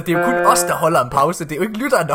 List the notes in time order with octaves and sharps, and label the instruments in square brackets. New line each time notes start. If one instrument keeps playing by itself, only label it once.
[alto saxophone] F3